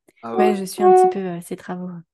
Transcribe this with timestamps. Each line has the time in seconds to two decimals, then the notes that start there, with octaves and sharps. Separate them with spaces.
0.36 F#4
0.81 F#4